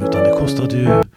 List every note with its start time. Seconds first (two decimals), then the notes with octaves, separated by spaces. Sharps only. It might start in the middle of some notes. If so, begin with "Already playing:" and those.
Already playing: E3 A3 C#4
0.14 D5
0.38 C#3
0.85 E3 A3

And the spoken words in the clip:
Utan det kostade ju,